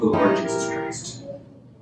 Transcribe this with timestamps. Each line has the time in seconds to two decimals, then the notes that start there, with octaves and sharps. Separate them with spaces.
0.13 C#4 D#4 E4 G4
0.45 A#4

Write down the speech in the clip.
the Lord Jesus Christ.